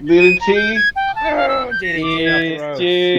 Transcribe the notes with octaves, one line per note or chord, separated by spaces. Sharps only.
D#7
A#5
G6
G#6
G5
A5
F5
E6
G6
A#6
D6
G#6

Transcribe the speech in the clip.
DDT. Oh, DDT off the Jeez.